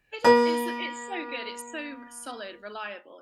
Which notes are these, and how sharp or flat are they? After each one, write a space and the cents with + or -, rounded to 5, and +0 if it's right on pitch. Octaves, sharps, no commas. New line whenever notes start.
A#3 +40 A#4 +45